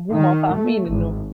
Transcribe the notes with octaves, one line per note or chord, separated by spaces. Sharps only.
D#3
A3
G#1